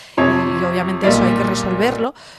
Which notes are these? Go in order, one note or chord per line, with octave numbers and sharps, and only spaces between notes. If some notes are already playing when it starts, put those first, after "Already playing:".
F2 C3 F3 C#5
B1 A#2 G3 D5